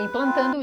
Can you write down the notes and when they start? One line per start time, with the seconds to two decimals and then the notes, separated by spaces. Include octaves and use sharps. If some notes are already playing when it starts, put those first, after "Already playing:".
Already playing: B4
0.22 C4 F4